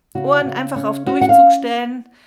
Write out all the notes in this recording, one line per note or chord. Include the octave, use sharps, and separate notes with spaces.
C#3 F#4
C#3
C#4
C#4 F#4
F#5
F5